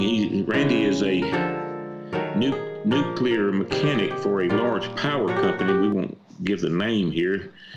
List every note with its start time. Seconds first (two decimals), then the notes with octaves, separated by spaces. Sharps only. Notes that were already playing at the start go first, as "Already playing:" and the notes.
Already playing: A2 F#3 A#3
0.54 C#3 E3 G#3
1.22 A#4
1.32 D3 F3 G#3 A4
2.13 D#3 F#3 A3 A#4
2.52 G#4
2.91 A#2 F3 A#3 A#4
3.31 A#4
3.71 C3 D#3 G3 G#4
3.83 G4
3.95 G#4
4.11 G4
4.49 A#2 G3 A#3 F4
5.28 A#2 F#3 A3 F#4
5.36 G4
5.43 F#4
5.59 F#4
5.68 G4